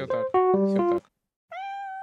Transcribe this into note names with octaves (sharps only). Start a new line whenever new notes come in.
C5
F#4
G3
F4